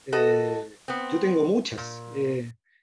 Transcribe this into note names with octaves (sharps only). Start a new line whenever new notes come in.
F#4 A4 D#5
B3 C4
A#2